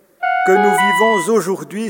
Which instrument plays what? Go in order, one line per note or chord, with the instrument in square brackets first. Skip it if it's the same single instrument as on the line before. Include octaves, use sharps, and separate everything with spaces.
[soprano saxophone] F5 [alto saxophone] F#5
[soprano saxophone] G#4
B5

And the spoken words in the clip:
que nous vivons aujourd'hui